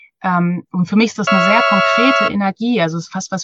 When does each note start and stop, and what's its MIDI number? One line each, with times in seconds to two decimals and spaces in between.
1.27 2.28 73
1.27 2.28 76
1.27 2.28 89